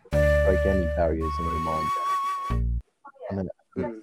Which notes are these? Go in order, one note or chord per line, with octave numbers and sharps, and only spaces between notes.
D2 D5
C#6
A#1